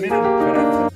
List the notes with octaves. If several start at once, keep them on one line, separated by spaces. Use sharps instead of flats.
A#3 G#4
G4
D#4
A#3 D4